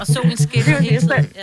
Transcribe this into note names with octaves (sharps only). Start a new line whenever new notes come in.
D3
E3
D3
C3
D3
E3
D3
E3
D3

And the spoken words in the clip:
Og solen skinner hele tiden.